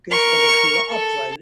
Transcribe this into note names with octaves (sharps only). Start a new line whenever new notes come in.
A#4 C#6
A4